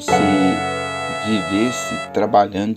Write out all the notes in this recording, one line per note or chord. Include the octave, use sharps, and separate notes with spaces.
F#2 C#3 A4 B4 E5 F#5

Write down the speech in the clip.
se vivesse trabalhando